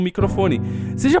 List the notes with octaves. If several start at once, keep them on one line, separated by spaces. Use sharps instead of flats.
G2 B2 E3 A#3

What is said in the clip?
microfone. Vocês já